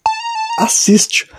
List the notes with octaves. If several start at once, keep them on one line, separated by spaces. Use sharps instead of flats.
A5
A#5
A5
A#5